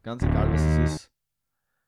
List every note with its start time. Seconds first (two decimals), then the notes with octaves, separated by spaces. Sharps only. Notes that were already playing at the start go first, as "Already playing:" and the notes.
0.22 D1
0.53 D#2